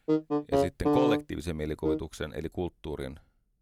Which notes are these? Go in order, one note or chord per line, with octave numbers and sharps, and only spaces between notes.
D#3
D3
C#3
D3
D#3